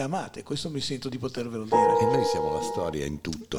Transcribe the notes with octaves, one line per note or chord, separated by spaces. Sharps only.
A#4 B4 G#5 A#5